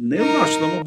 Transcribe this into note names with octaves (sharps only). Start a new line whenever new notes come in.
D#4 A#4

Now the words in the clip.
Neil Marshall ama